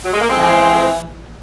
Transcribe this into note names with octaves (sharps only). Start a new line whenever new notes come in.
F#3
G#3
A#3
F2 G#3 C4
C#3
F2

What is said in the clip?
Na